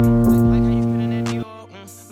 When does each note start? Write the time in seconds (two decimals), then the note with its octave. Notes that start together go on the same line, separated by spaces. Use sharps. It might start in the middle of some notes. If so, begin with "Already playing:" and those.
Already playing: A#2
0.26 A#2